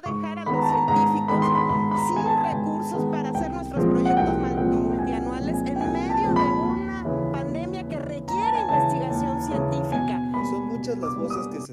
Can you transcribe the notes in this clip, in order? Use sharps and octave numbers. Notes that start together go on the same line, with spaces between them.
G#2 C#6
D#3 G#3 B3 B5
A#5
A5
A#5
G#2 A#5
D#3 G#3 B3 B5
C6
B5
G#2 B5
B5
A#5
D#3 G#3 B3 G#5
A5
G5
G#2 G#5
D#3 G#3 B3
C2 G5
A#2 F3 G#3 C4
F#5
C2 G5
A#2 F3 G#3 C4 G5
G5
C2 G#5
A#2 F3 G#3 C4
G#5
G5
C2 G#5
A5
A#2 F3 G#3 C4
B5
D#2
C#3 E3
D#2
C#3 E3
D#2 A#5
A5
G#5
C#3 E3 A5
D#2
C#3 E3
B2 G#5
G3 A#3 B5
B2
D6
G3 A#3
D#6